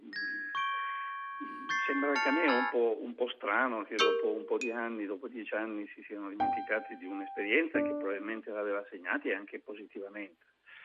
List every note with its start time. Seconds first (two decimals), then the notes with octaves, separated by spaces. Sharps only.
0.13 G#6 A#6
0.55 C#6 G6 D7 G7
1.69 C#6 G6 A6 C7
2.15 A5 F6 A6 C#7 F7
2.47 G#5 B5 E6 F6 G#6 A6
3.99 G4 A#4 C#6 E6 G6 C#7
4.61 D#7
6.40 G5
7.75 D4